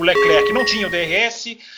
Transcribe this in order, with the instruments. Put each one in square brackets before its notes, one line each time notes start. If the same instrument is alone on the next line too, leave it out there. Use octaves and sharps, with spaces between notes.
[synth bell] G#4
A#6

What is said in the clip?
Leclerc, não tinha o DRS,